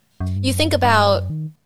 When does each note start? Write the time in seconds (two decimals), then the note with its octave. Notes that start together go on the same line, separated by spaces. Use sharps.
0.20 F#2
0.36 G2
0.52 F#2
0.84 G2
1.15 F#2
1.30 D#3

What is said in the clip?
You think about